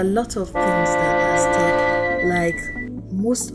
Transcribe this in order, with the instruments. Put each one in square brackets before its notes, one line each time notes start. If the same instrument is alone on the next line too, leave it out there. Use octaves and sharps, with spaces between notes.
[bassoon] F3 [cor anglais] D4 [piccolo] B6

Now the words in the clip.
a lot of things that are at stake, like most